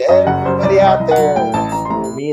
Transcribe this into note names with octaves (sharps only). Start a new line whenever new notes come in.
F#2 D#5
F#1 F#5
F#2 C5
C2 D5
C2
D#5
C2
F#5
F#3
A2 G5
A1 A5
A1 A#5
C6
A2 A#5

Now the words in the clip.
everybody out there. For me